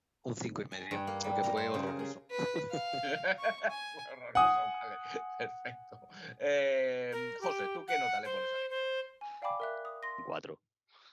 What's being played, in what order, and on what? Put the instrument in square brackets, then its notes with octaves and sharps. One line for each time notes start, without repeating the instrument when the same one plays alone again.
[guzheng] G#5
G2
A#3
G3
A#5
C5
C#3
A#4
G#4
[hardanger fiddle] B4
F5
C#6
G#5
[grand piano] F#5 G#5 D#6
[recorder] A#4
G4
F#5
C5
C5
[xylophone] G#5
D5 F5 G5 G#5 B5 D6
A#4 E5 F#6
D#6
C6 A#6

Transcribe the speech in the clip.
un cinco y medio porque fue horroroso. Fue horroroso, vale, perfecto. Eh, José, ¿tú qué nota le pones al equipo? Un 4.